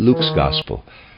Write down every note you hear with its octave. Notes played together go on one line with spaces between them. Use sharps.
E3
D#3